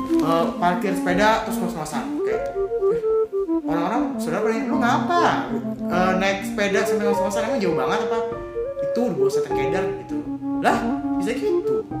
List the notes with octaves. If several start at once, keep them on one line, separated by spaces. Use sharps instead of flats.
E4
C#4
A#3
A3
A#3
C#4
A#3
A#3
C#4
D4
G4
A4
C#5
G4
A#4
G4
A#4
A4
G4
E4
D4
D4
C#4
A3
A#3
A4
C#4
A#3
A3
A#3
A4
C#4
A#3
A3
A3
A#3
G4
A4
A#4
C#5
D5
C#5
A#4
A#4
C#5
C#5
G4
A4
G4
D4
C#4
C#4
A#3
A#3
C#4
C#4
C#4
F4
A4